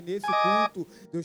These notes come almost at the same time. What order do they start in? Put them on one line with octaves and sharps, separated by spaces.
G#5 D6 D#5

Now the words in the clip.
nesse culto Deus